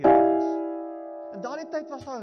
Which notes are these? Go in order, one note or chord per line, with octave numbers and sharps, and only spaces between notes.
E4 G4 D5 D#5 F5 G#5